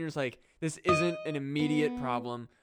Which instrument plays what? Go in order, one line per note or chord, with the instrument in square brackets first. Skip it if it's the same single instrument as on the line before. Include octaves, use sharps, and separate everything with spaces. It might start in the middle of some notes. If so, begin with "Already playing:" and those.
[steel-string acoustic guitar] D#5 [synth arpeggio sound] D#6 D#7
[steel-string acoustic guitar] B3